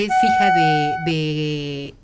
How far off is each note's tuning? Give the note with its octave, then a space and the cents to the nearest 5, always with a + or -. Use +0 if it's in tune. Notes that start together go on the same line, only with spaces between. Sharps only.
F#5 +20